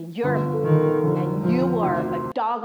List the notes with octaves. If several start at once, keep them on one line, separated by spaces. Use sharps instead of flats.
G1 G2 D3 F3 B3
D#3
F1 F2 D3
F3
D2 C3 D#3